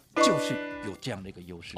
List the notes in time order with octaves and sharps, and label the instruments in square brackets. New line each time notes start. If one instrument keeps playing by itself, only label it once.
[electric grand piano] D4 B4 C7 [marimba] E4 D#5 C#6